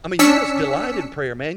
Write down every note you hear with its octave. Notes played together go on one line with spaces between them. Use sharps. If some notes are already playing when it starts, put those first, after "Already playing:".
C#4 D4 E6 B6 C#7